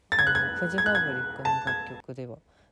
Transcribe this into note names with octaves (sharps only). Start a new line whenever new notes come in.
A6
G#6
F#6
G#6
G#6
F#6
G#6
A5
G#6